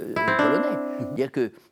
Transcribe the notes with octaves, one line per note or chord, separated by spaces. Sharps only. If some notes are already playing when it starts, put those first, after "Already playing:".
E4
C4
D4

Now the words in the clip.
polonais. Mhm. C'est-à-dire que